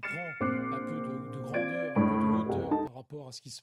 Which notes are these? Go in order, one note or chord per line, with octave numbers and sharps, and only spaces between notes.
F6 A6 C7 C#7 E7
A#1 C4 D6 F#6 C7
C4 F4 D5 G#6 A6 D7
F#1 A2 D4 D7
F#1 C2
D#4 A4 A5